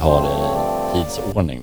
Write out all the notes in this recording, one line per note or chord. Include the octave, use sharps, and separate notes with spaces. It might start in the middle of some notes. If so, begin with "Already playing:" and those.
G2 D3 F3 A3 C4 C5
C#5
C#5
D5
C#3 F#3 A#3